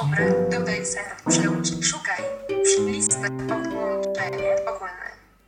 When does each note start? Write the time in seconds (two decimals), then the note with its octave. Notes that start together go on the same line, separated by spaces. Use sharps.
0.19 G1 F#2 F3 F#4 G4 B4
1.26 D#3 F3 B3 D#4 E4
2.18 C#5
2.49 G4
2.76 G#2
3.09 C3
3.49 E4
3.71 G3
4.18 C3
4.38 D5